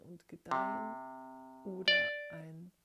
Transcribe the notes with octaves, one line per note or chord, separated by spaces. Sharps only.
C3
D5